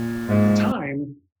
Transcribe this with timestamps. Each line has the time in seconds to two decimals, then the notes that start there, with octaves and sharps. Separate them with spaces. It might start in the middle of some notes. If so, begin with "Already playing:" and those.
Already playing: A#2
0.28 G#2